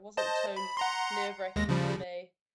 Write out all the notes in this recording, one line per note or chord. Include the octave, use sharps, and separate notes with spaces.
C5 D#5 A5
B5
F#5 A#5 C6
D#2 G#3 A#6
C#3 F3 G3